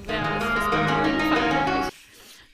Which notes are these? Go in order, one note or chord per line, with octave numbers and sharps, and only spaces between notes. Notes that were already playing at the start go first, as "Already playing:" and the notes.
G#2 D#3 F#3 A#3
G#3
A#3
G#3
G#2 D#3 F#3 A#3
C#4
D#4
D#4
G#2 D#3 F#3 A#3
C#4
F#4